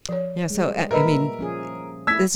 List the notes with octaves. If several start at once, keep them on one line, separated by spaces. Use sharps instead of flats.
F3 C#5
G3 G#3
A#2 A#4 B4 D#5 E5 B5
F3 C#4 G#4
A3 E4 E6 G#6 B6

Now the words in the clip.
Yeah. So I I mean, this